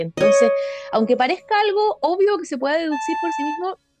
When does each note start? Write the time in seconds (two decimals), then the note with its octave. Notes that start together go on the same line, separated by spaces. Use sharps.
0.17 C#5 D#5
2.91 A5